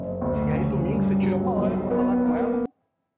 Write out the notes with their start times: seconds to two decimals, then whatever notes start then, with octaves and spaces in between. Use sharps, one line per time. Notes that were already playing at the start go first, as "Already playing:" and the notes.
Already playing: F#1
0.22 D2
0.55 C#3
0.90 G2
1.23 F#3
1.57 B1
1.91 B3
2.24 A#3